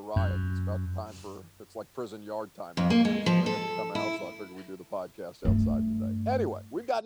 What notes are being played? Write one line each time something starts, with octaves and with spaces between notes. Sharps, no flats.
F#2
F2
A#3
G#3
F3
A4
E4
G2 A3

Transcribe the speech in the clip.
riot. It's about time for it's like prison yard time out here, so they had to come out. So I figured we'd do the podcast outside today. Anyway, we've got